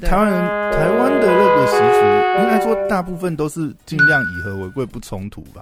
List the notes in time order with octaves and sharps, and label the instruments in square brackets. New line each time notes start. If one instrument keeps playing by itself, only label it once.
[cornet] G#3
[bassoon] F#2
B4
[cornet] F#4 [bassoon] G#4
[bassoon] G3
[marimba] F#6